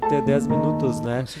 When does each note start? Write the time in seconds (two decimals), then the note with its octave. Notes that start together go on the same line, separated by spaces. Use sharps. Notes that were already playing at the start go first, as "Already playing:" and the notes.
0.02 A3 A4 A5
0.26 D#2
0.49 D#3 A#4 A#5